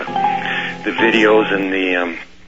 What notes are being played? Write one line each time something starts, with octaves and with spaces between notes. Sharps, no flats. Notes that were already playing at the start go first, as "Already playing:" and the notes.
C3 F3 G#3 B3 G#5
G5
G#5
C3 F3 G#3 B3 A5
G#5